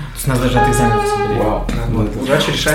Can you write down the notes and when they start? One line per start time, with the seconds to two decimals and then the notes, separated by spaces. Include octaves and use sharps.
0.57 G#4 G#5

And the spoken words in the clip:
есть нас даже от экзаменов освободили. Вау. Да, Ну, вот, Удачи решать.